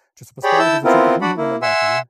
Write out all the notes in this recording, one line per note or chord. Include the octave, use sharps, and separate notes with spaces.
G4 G#4 C#5 D5 G5 B5
E4 A5 E6 G6
B3 C4 E4 F4 A#4
D4 F#4 D5 F#5 B5
A#3 E4
E5 F#5 G#5 C6 E6